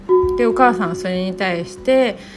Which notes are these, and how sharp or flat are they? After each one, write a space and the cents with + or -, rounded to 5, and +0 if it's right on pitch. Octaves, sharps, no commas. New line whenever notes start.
F#4 -15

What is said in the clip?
でお母さんはそれに対して